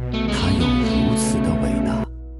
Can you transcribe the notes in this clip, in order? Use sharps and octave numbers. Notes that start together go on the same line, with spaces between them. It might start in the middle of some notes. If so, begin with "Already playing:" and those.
Already playing: B2
A3
C#3
G#3
A3
C#3
B3
A3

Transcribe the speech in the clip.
他有如此的伟大，